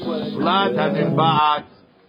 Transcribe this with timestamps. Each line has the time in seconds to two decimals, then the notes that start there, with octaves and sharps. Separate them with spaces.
0.05 G#3 B3
0.40 G3 A#3
0.76 E3 G#3
0.87 D#3 G3
1.00 C#3 E3
1.12 C#3